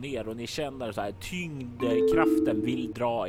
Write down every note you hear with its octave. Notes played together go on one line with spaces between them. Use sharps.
C4
A4
A4
E4
D#4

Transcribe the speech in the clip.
ner och ni känner så här tyngdkraften vill dra